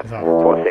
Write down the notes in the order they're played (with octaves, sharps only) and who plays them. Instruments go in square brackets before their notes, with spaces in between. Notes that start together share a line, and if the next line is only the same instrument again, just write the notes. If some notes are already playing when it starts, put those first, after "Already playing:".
[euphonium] E2